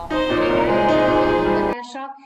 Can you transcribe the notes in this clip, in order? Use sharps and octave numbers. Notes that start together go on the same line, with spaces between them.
D#4 C5 D#5
A#2
A#4 C#5
C2
G#3 G#4 C5
D#4
A#2
D#4
G3